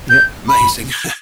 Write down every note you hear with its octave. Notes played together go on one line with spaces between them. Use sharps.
G6
B5